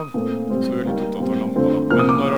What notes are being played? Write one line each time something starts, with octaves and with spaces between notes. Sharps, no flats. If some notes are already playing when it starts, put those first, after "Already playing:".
Already playing: D#6
A#2 A3 C4
A2 G3 C4
D#2 D#3 G3 A#3
A#2 G3 C4
F2 D3 A3 C4
C2 A#2 F3 A#3 F6
D#6
D6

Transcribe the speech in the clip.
av. Så hun er litt opptatt av lamper. da. Men når